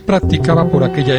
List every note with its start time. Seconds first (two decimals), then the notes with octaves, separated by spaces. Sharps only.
0.23 F2
0.29 G2
0.40 C3
0.51 C#3
0.62 F3
0.73 F3